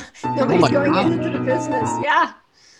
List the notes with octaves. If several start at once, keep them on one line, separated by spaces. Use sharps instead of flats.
B2 A5
A#3
B2
F#3
F#3
B2
D#4
B2
D#4 A5
D#4
A5
A#2
A#5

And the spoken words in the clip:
nobody's oh going gosh. into the business. Yeah.